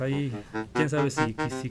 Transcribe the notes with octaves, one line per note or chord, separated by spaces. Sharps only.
G2
G#2
A2
B2
C#3
D#3
D#3
C3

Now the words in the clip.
ahí, quién sabe si, si